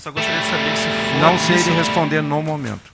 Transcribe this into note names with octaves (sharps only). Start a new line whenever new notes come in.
G3 A3